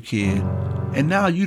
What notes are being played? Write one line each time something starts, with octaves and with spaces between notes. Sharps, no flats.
F#2 A#2 C#3 G3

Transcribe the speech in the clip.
kid, and now you're